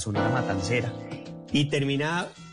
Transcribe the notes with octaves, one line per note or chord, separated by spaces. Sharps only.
E3 A#3 C4 D4 B4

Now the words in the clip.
Sonora Matancera, y termina